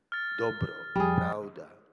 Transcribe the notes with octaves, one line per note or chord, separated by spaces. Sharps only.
F6 A6
F2 G3 G#4